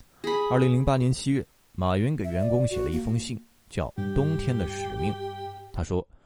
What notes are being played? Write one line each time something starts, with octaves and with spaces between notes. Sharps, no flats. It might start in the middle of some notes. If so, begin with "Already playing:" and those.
G#4 B5
E5
D5
F#4
A#3
G2 G4